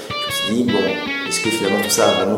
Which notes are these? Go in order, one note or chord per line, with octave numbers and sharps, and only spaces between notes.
D5
C#5
E4
D4
C#4
A4
A#4
G4
A#4
A#4
C#5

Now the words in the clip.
je me suis dit, bon, est-ce que finalement tout ça a vraiment